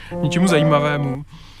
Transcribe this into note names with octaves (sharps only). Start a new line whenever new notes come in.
F3
B3 D5 F#5
B3